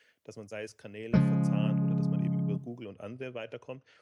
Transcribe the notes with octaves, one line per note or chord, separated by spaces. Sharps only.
C#3 F3 G#3